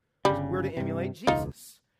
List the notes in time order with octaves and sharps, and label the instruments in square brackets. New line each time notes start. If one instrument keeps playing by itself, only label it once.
[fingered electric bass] G1 C#3 [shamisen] G3
[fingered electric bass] G2 C3
[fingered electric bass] E1 C#2 [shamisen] D#4 F4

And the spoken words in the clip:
So we're to emulate Jesus.